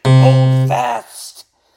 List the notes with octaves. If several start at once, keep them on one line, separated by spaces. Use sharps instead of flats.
C3